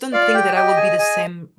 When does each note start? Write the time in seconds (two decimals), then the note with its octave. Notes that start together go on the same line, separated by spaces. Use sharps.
0.13 F4 D5 F5
0.34 G4 G5
0.56 G4 D#5 G5
0.77 G#4 G#5
0.99 G#4 G#5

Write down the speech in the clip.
don't think that I would be the same